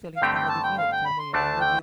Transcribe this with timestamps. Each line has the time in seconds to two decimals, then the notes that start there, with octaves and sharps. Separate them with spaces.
0.16 F5
0.22 G2 D3 A3 C4 G4 G5
0.35 G5
0.49 A5
0.63 G5
0.78 F5
0.92 G5
1.05 B5
1.19 C6
1.33 D2 D3 A3 D4 A5
1.60 G5